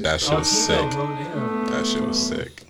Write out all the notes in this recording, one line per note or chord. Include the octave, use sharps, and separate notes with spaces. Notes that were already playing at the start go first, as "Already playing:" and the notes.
D4 D#4
A3 B3